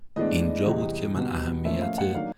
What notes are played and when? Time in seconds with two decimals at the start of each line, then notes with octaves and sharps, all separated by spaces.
0.16 A2 E3 G#3 B3 D4 D#5
0.66 E2 C3 E3 G3
1.16 B2 G3 B3
1.65 A2 F3 A#3 C#4 E5
1.82 F5
1.98 F#5
2.15 D#3 F#3 A#3 D4 F5